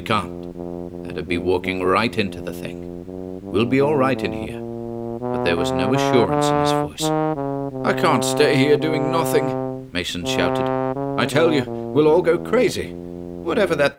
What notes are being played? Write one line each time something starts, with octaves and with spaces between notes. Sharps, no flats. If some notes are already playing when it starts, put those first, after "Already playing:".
Already playing: F2
F2
F2
F#2
F#2
F2
F#2
G2
A2
A2
A#2
B2
C3
C#3
D3
D#3
C#3
C3
C3
C3
C#3
B2
A#2
E2
F2
F2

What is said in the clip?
can't. That'd be walking right into the thing. We'll be all right in here. But there was no assurance in his voice. I can't stay here doing nothing, Mason shouted. I tell you, we'll all go crazy. Whatever that